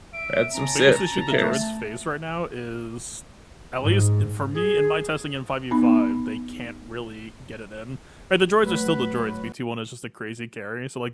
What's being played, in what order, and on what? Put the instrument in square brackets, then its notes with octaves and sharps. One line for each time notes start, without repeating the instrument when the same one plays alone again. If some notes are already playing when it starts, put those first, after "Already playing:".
[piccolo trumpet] E5 [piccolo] D7
[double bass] C#4 [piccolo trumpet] A5 [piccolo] A#5
[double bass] A3 [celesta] E5
[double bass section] G#2
[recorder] G#4
[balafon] B3 D#4 B5
[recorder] F#3 [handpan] A3 [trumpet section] B4